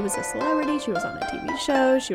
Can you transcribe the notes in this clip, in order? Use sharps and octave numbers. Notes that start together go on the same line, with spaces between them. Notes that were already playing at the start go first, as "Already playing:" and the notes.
Already playing: F3 B3 D4
B4
C5
C5
D5
F5
G5
B5
G5
A5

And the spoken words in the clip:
was a celebrity. She was on a TV show. She